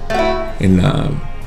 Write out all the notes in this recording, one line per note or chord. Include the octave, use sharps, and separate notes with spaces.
A3 E4 F#4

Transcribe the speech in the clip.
en la,